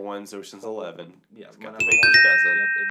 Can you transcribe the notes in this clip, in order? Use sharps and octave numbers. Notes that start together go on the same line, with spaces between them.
E7
D#7
G6
A#6